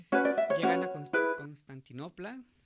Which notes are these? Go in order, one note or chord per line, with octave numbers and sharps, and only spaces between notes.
C#4 F#4 B4 C#5
D5
E5
C#5
C#4 F#4 B4 C#5
E4 G#4 B4